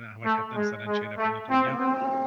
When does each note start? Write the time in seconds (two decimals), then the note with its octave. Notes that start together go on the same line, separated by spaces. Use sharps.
0.25 A3
0.55 G#3
0.87 G#3
1.18 A3
1.49 C4
1.79 C4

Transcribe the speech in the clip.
vagy hát nem szerencsére fene tudja.